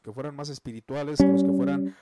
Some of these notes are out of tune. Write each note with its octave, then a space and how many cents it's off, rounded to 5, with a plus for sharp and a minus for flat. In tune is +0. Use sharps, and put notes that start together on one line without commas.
G3 -30 C#4 +10